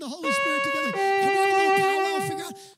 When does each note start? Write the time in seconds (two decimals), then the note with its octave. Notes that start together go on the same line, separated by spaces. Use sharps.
0.24 C#5
0.96 G4